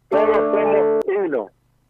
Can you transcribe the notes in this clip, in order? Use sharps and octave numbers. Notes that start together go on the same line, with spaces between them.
A3 D4 A4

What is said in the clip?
todos somos uno